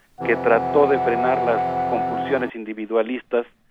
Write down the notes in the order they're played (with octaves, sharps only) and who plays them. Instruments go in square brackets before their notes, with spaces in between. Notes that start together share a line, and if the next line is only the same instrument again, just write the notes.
[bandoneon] F2 C3 E3 [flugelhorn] F#5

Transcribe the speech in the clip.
que trató de frenar las compulsiones individualistas,